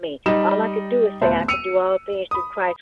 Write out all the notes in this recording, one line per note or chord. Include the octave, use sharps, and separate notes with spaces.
G3 D#4 E7
D#1 D2 B3 C5 E5 A5
E6 C#7 D#7 F7
B5 D#6